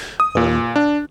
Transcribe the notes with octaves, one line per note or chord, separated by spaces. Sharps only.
D#6
A#2
D4